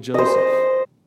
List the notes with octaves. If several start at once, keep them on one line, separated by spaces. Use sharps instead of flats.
C5 D#5